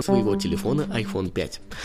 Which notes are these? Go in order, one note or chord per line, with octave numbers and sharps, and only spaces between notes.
G3